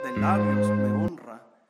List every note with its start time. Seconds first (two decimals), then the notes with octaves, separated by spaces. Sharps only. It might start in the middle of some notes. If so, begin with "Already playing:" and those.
Already playing: C5
0.17 G#2